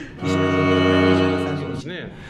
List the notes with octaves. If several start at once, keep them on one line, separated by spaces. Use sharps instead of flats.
F#2 D#3 F#4